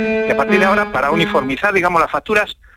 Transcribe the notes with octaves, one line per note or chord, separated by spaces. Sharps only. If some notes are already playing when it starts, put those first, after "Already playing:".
Already playing: A3
G#3
G#3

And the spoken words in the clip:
Y a partir de ahora, para uniformizar, digamos, las facturas,